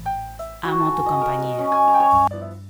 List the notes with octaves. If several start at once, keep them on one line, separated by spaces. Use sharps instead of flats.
F#4
G#5
D#5
A#4
D#5
C#4
G#5
A#5
C#5